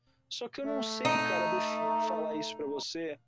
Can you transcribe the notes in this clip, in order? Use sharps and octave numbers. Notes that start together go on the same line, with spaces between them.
A3
D#4